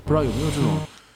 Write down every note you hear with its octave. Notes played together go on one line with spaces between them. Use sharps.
G1
D#3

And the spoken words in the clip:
不知道有没有这种